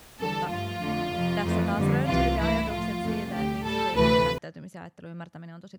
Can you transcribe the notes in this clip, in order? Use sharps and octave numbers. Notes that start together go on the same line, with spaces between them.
E2 D3 G3 A4
G2 F3 A3 F4
F2 D3 A3
F2 C3 F3
F2 E3 A3
F2 D3 G3
C2 C3 E3 G3 F4
G2 E3 A3 E4
A2 F3 A3 F4
F2 C3 E3 A3
D2 D3 A3 G4
A2 G3 A4
D2 C3 E3 A3 B4